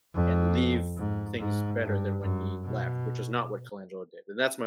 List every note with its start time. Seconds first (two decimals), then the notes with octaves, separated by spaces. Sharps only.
0.14 F2
0.97 G#2
1.38 G#2
1.80 G2
2.22 F#2
2.64 B2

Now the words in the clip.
and leave things better than when he left, which is not what Colangelo did, and that's my